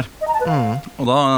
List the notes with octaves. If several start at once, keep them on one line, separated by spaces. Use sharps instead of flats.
D#5
A#5
A5
B4
F5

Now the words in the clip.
der. mm. Og da,